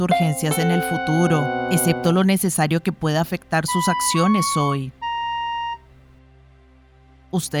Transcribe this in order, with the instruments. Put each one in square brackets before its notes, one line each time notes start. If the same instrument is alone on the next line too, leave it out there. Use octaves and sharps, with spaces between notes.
[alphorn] C4 [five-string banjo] F5
[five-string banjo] A4 [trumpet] F#5
[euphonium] B2
[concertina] B5
C#6
A#5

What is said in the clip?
urgencias en el futuro, excepto lo necesario que pueda afectar sus acciones hoy. Usted